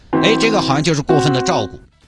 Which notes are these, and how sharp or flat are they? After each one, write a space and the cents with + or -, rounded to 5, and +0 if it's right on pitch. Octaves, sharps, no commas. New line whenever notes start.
E3 -40 C4 +0 F#4 +0
C4 +0 F#4 +0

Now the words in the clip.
哎，这个好像就是过分的照顾，